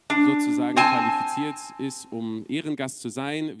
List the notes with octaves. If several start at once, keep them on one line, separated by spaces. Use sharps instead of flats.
D4
C4 G#5 A5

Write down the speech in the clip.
sozusagen qualifiziert ist, um Ehrengast zu sein.